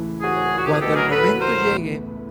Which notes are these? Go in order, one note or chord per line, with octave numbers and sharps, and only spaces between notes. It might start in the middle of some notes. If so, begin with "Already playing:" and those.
C2 F#4 G#4
F#3
A#2
F#4
C2 G4
G#4
B2 G4 A4
F#3 G#4 A#4
F#3 A4 B4
F#3
G2 A#4 C5
F#3